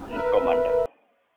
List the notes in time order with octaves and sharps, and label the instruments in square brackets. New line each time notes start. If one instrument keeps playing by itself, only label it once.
[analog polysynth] A#4 B4 E5